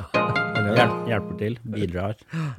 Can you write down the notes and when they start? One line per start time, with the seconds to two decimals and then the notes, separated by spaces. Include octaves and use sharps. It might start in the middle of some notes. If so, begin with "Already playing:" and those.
0.14 A#2 F3 G#3 D#5
0.35 F5
0.55 F5
0.76 A#2 F3 G#3 D#5